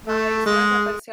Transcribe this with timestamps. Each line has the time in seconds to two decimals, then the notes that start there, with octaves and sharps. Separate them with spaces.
0.06 A3
0.46 G#3